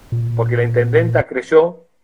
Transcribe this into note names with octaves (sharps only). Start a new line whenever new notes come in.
A#2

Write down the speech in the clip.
porque la intendenta creyó